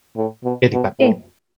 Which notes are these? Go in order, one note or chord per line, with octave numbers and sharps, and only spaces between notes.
A2
B2
B2
A2